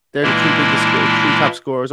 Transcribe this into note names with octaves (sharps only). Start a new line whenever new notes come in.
A#2 E3 G#3 A#3 D4 E4